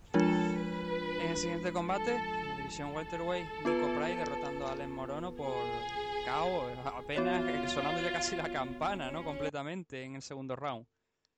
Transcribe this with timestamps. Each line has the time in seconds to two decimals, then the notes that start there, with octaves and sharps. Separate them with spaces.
0.13 F3 G#3 D4 F4 A4
0.58 B4
1.90 A4
2.77 A4
3.65 B3 F4 B4
5.40 G#4
7.16 B3 F4 F#4 C#5
8.92 C#4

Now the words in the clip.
En el siguiente combate, en la división welterweight, Nico Price derrotando a Alex Morono por KO, apenas eh, sonando ya casi la campana, ¿no? Completamente en el segundo round.